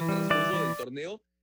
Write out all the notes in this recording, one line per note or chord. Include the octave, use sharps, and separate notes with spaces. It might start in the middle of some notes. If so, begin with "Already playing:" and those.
Already playing: E3
G3
E3 D5
E3